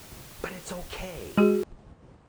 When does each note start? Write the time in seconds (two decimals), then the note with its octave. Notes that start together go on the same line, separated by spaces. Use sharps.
1.37 G#3 F#4 G#4